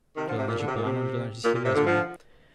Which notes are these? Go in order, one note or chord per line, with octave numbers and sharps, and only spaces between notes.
C3 D#3
D3 F3
C3
A#2
D3
C3
A#2
C3
A#2
A#2
C3
A#2 D3
D3 F3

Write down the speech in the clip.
και όταν έχει πλάνο και όταν έχει σχεδιασμό.